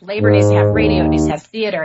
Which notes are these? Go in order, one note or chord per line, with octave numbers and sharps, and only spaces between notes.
G#2
D#2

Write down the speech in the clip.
Labor needs to have radio. It needs to have theater.